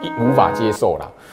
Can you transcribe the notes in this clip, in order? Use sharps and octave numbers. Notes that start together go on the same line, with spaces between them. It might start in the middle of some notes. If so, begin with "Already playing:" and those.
Already playing: C#4 D#4
G#3 B3